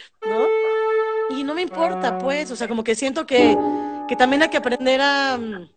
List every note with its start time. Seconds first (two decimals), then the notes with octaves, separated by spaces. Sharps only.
0.23 A4
1.71 F#3
3.38 D4 G#4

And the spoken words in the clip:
¿no? y no me importa, pues, o sea, como que siento que, que también hay que aprender a...